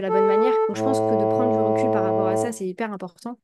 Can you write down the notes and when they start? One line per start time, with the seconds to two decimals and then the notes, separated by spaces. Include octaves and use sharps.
0.09 A4
0.72 A2